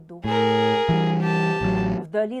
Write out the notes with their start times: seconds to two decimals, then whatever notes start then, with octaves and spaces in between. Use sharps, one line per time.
0.24 A2 G#4 A#4
0.89 E3 F#3 G3
1.21 G4 A5
1.61 A1 F#3